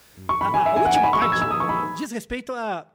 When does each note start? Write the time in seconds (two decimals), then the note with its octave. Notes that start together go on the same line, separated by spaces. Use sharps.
0.29 C#6
0.41 B5
0.54 G#5
0.66 E5
0.76 G#5
0.85 F#5
0.94 G#5
1.03 B5
1.13 C#6
1.22 E6
1.32 G#6
1.42 E6
1.51 D#6
1.60 C#6
1.69 B5